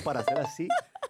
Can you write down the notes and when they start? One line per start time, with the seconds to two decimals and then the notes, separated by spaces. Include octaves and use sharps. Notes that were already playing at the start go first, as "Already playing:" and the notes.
0.19 D5
0.28 F5
0.36 E5
0.44 A5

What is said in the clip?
para hacer así